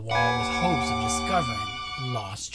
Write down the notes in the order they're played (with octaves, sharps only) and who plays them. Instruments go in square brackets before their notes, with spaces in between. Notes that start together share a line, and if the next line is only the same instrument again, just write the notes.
[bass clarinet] D#2 [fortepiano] B4 G#5 [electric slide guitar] F#5 [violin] D6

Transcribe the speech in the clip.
wall with hopes of discovering lost